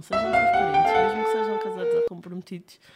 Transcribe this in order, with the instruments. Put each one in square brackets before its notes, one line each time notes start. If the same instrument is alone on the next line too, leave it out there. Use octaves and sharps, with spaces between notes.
[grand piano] E5
[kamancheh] F#4
[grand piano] F5
[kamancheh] G4 [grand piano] F#5
[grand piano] G5
[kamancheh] A4 [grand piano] F5
[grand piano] F#5
[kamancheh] A4
A#4